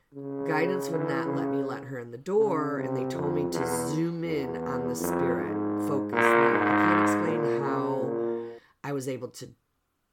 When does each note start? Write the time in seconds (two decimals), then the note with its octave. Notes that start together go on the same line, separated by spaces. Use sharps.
0.14 C#3
0.89 E3
1.25 C#3
2.38 C#3
2.76 C3
3.13 F2
3.50 E2
4.25 E2
4.99 F2
5.37 G#2
6.12 A#2
6.50 G#2
7.24 A#2
7.61 C#3
7.99 A#2